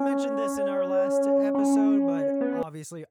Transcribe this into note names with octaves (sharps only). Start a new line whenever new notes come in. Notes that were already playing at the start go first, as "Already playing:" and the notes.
Already playing: C#4
C#4
B3